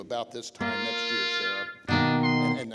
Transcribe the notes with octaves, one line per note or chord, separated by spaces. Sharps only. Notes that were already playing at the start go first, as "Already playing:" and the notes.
A#3 F4
B2 D#3 A#3 D4
C6